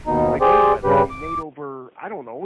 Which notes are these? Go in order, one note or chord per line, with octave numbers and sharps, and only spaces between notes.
D#2 B2 D#4
G4 G#4 C5 D5
G2 C#3 G4 B4
D6